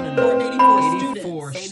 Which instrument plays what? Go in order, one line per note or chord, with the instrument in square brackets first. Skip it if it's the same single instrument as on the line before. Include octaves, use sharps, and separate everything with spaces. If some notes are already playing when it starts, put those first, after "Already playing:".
Already playing: [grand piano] C4 D#4
[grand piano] C4 [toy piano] B4
[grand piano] C4 [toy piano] B5